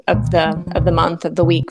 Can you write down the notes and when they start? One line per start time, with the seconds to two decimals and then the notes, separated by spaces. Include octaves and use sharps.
0.13 C2 A#2 G#3
0.24 D#3
0.35 F3
0.46 G#3
0.56 F3
0.67 F3
0.77 C2 A#2 D#3
1.43 C3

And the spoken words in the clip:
of the of the month of the week